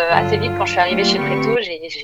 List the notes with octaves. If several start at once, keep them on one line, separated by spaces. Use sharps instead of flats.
G2 D3 F#3 F4 A4
F4
F#3 A3 A#3 D4 F4 G4
D3 C4 G4 B4 C#6